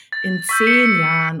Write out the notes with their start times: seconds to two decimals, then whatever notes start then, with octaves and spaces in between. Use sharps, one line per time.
0.13 A6
0.49 C#6 E6 G6 B6
0.67 C#7
0.86 C#7